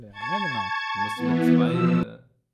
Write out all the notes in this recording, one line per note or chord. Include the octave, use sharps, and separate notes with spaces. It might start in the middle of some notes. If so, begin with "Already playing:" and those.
A5 C#6 G#6
E3 B3
B2 F3 E6